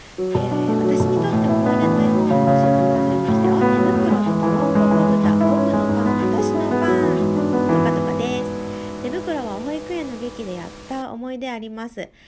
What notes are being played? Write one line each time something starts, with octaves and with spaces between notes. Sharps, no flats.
F#3
B2
D4
A3
F#3
B2
E3
A2
E4
B3
E3
A2
F#3
C#3
C#3
C#4
F#3
C#3
F#3
A2
F#4
B3
F#3
A2
G#3
E3
E3
C#4
G#3
E3
G#3
G#2
E4
C#4
G#3
G#2
B3
F#3
G#4
E4
B3
F#3
E3
G#2
D4
B3
E3